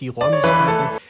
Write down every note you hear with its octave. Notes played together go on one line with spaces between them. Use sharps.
D5
C#5
E3 B4
A3 A4